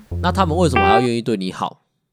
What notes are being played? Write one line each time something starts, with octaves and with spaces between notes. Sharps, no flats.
F2
G4